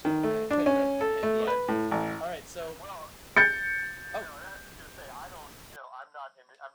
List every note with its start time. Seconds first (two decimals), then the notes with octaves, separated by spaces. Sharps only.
0.05 D#3
0.23 A3
0.51 D4
0.66 C#4
1.01 A4
1.23 A3
1.47 B4
1.68 A2
1.91 A1
3.37 G6 A6 C#7